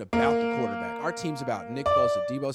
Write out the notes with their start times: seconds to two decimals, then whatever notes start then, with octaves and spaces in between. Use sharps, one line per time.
0.13 A#3
1.86 D5